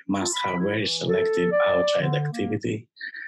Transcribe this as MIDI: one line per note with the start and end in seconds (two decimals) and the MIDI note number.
0.21 0.30 65
0.33 0.54 83
0.59 0.74 64
0.77 1.04 52
1.08 1.51 69
1.52 2.01 74
2.01 2.28 50
2.32 2.55 58